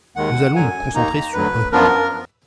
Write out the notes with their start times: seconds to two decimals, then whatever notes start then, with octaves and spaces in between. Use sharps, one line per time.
0.16 D#2 D#3 G#3 F#5
0.55 F#2 D3 F#3 G#5
0.95 D#2 D#3 A#3 D#4 A#5
1.33 D2 D3 F#3 B4
1.72 F#2 F3 B3 D4 F4 A#4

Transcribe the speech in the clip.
Nous allons nous concentrer sur eux.